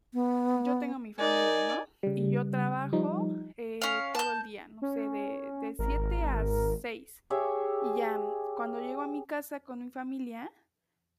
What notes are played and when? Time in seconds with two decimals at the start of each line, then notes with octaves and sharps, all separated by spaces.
0.14 B3
1.19 D#4 A#4 D5 G#5
2.03 C#3 G3
2.93 F3 G3 D#4
3.82 C#4 F5
4.15 A5 G6
4.82 C#4
5.79 G#1 A#4
7.30 G4 G#4 C#5 E5